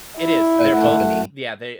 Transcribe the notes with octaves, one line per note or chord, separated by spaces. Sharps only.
E4
A3 F#5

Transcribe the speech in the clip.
It is. They're company. Both, yeah, they.